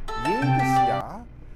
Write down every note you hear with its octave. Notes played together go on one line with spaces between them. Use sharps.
A4
A5
C3 G5
G4
D5